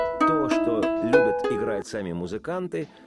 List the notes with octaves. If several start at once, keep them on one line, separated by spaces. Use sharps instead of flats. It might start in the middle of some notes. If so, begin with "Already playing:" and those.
Already playing: B4 E5
D#4
E4
E4
B4 G#5
G#4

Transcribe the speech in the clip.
«То, что любят играть сами музыканты,